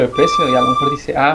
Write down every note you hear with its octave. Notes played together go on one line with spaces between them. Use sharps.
D6